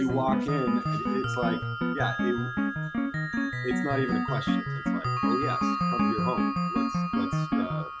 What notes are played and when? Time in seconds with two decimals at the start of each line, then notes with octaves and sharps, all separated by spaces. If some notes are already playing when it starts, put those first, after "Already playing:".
Already playing: F6
0.10 B2
0.29 G#3 B3
0.48 D#3 D#6
0.67 G#3 B3
0.85 D#3 D#6
1.05 G#3 B3
1.24 A#2 F6
1.42 F3 B3
1.62 A#2
1.81 F3 B3
2.00 B2 G#6
2.19 G#3 C#4
2.38 B2
2.57 G#3 C#4
2.76 D#3
2.95 A#3 C#4
3.14 D#3 A#6
3.33 A#3 C#4 G#6
3.53 B2 B6
3.71 F#3 B3
3.90 B2 D#6
4.09 F#3 B3 D#6
4.28 C#3 F6
4.47 F#3 A#3 C#4
4.66 C#3
4.86 F#3 A#3 C#4
5.04 B2 D#6
5.17 C#6
5.23 G#3 C#4
5.29 D#6
5.42 B2 D#6
5.55 D#6
5.61 G#3 C#4 C#6
5.81 F3 D#6
5.99 G#3 C#4 C#6
6.18 F3 D#6
6.38 G#3 C#4
6.56 F3 D#6
6.75 A#3 C#4 C#6
6.94 F3 D#6
7.13 A#3 C#4 F6
7.33 D#3
7.52 A#3 C#4
7.70 D#3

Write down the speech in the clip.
You walk in and it's like yeah it it's not even a question it's like oh yes come you're home let's let's uh